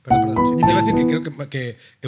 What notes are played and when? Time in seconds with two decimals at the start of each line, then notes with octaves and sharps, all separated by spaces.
0.10 A2 F#5
0.36 E3 B3 B5
0.63 A2 A5
0.90 E3 B3